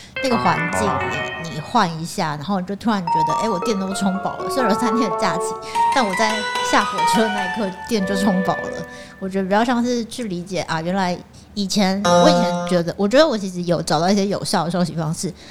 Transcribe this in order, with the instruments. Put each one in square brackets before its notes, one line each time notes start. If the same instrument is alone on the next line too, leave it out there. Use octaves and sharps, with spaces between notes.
[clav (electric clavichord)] C5
B2
A4
D4
F#2
C3
F#4
D#5
[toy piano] A#5
D6
A#4
[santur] F5
C#5
F#4
A4
C#6
A3
[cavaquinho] A#5
C6
B5
B4
B4
D#6
A#4
F#5
A5
[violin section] B3 [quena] D5
[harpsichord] F3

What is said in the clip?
那个环境你，你换一下，然后就突然觉得，哎、我电都充饱了，睡了三天的假期，但我在下火车那一刻电就充饱了。我觉得比较像是去理解啊，原来以前我以前觉得，我觉得我其实有找到一些有效的休息方式，